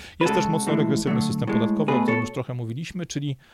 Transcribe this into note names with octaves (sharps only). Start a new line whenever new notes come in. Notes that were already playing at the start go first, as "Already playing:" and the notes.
B4
C#3 G#3 F#4 A4
A2 E3 G#3
D3 F#3 A3
A2 G#3
B2 A3 G#4 B4
A4 C#5